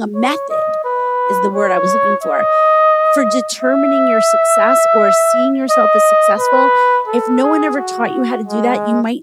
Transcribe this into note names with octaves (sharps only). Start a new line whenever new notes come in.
C#5
D#5
B4
C#5
D#5
E5
D#5
B4
A4
G#4
F#4
G#3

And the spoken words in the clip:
a method is the word I was looking for for determining your success or seeing yourself as successful. If no one ever taught you how to do that, you might